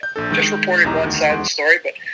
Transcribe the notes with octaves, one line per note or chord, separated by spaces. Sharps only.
G6
A#1 D4 A4
D#3 G#3 G6 D7
B1 E2 E3 D#4 G4 A#5
D2 D#3
E2 G#3 F#5 C6 D7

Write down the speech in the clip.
just reported one side of the story, but